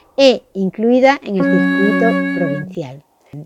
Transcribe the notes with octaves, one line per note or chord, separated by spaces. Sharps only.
F#3 C#4 C#5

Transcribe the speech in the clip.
e incluida en el circuito provincial.